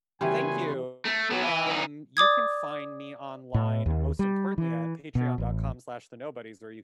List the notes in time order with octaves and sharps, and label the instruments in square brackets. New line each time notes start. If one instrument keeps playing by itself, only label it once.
[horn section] F#2 G#5 [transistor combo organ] C#3 B3 C6 [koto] E3 G3 [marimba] G4
[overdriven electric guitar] A3
F#3 B3
E3
E3 D#4
[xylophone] D5 D6 D#6 G#6
[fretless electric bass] A2
D#2
G3
E3
B2
A1